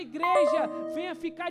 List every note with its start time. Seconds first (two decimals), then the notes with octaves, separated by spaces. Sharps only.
0.23 C6
0.35 D5
0.47 D#5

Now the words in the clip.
igreja venha ficar